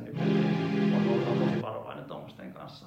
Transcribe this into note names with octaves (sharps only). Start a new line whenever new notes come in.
C#3 E3 G#3 F4 G4 G#4